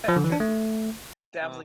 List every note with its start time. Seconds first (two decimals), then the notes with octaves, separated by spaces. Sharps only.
0.08 F3
0.16 D3
0.24 E3
0.32 D4
0.40 A3